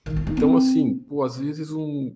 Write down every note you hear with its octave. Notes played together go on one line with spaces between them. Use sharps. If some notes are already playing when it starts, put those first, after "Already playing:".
D#3
F4
D#4
C4